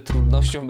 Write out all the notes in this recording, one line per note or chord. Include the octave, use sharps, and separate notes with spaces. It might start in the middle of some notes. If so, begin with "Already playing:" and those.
C2